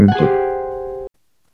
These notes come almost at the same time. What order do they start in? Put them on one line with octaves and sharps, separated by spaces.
F#5 G#5 G#4 C5 G4